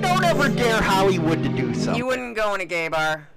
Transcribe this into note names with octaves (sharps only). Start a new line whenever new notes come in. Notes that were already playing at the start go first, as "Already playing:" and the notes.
Already playing: D3 F3 A3 C5 D5
F#4 G#4
C3 F3 A#3 D#4 G4
F#4
G2 D#3 G#3 B3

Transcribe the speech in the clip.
Don't ever dare Hollywood to do something. You wouldn't go in a gay bar.